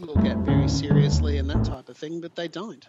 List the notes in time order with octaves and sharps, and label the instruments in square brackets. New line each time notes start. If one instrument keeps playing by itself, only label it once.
[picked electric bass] F2 G3 A3
D2 G#2 D3 C#4
D3 G3
D#2
D#1 A#1 A2